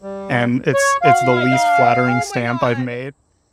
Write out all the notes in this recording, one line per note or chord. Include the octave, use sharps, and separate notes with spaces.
G3
C#5
F5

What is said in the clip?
and it's it's Oh the least God. flattering Oh my stamp I've made.